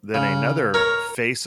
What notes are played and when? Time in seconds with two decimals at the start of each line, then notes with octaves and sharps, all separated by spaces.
0.14 C#3
0.74 A#4 C#5